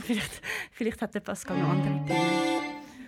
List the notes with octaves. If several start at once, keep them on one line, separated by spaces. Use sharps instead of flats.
D3 C#4
D4 E4 C5 F#5 C7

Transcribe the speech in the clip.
Vielleicht, vielleicht hat der Pascal noch andere Themen.